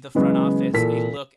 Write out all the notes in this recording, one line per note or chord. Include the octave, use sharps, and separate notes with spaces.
C#3 E3 F#3 G#3 B3 C#4
A#2 E3 A4 B6